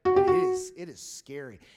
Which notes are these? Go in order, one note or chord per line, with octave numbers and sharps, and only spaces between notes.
F#4
G4
F#4